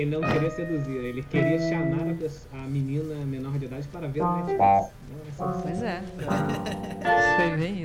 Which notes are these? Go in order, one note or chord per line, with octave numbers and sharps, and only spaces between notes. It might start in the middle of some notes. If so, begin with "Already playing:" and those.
D#5
E3 E5
F3
G4
G2
F3 F#3 C#5
G2 A#2 F3
D4 F4 A4 A#4 A5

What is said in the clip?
ele não É. queria seduzir, ele queria chamar a, pessoa- a menina menor de idade para ver o Netflix. Não é sedução. Pois é. Foi bem